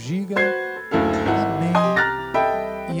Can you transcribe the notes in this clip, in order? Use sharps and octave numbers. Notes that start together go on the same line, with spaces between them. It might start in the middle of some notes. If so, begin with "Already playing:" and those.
F#4 C5 G#6 C7
F#1 D2 E4 A4 F5
G#1 E4 F#5
D#5 G#5 C6 D#6
A#5 F6 F#6 A6 A#6
A4 D#5 E5 G5 B5